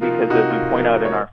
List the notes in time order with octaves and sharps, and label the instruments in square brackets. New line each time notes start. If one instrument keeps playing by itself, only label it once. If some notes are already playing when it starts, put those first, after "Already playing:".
Already playing: [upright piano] C3 F3 A#3 [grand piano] D#4 F4 F#4
[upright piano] C3 [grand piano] D#4 F#4
[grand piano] F4
[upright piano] F3 A#3 [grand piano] F4
[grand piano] C#5